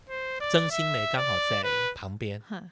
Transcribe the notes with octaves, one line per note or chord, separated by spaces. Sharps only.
C5
D5
E5
D5
B4